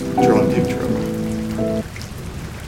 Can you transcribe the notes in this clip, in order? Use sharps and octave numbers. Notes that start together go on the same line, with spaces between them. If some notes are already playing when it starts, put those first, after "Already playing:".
Already playing: C3 E3 G3 B3
C3 E3 G3 B3 F#5
A2 E3 A3
A2 E3 A3 E5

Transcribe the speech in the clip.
draw a picture of him.